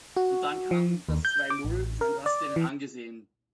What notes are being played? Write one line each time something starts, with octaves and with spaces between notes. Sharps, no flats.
F#4
F3
D#2
G6
D6
A1
A#4
D5
E3